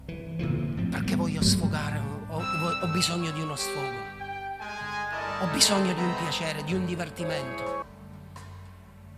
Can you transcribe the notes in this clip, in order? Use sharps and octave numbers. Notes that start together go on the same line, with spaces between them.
E3
A#2 D3 E3 F3
A2 F3 C4
G3 A3 B3
G2 F#3 G#3 A#3
A2
E6
E6
C#5
G4
G5
G#3 G#5
A3 E4 A#4 D5 D#5 A5
B3 C4 D#4 E4 G#4 A4
C5 D#5 E5 A#5 B5
E4 G#4 C5 C#5